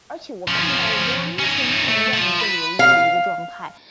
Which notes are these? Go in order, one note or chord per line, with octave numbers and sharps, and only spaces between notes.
F3 C#4
C#4 D#4
A3
F3
B4
F5